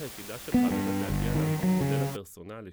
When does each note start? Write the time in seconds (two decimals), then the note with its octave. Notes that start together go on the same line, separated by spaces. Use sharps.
0.54 B3
0.71 G2
1.10 G1
1.35 D#3
1.63 F#3
1.81 C#3